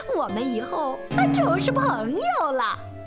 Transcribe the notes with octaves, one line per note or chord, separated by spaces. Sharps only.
F4
D#2 C#3